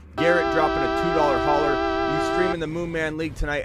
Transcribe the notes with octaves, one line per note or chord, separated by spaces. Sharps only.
E4 G4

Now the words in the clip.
Garrett dropping a $2 hauler. You streaming the Moon Man League tonight?